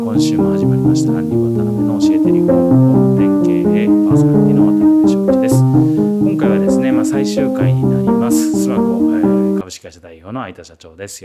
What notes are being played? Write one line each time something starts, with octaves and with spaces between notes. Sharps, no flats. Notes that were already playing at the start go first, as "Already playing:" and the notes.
Already playing: A#3
D#3
G3
C3
D#3
A#3
A#2
G#3
D4
D#4
F3
C4
C3
G3
D4
F3
G#3
D#4
D3
G#3
D#4
D#4
G3
C4
C3
D#3
G#3
D#3
G3
C4
D#4
G#3
C4
C3
G3
A#3
D#4
G3
A#3
D#4
G3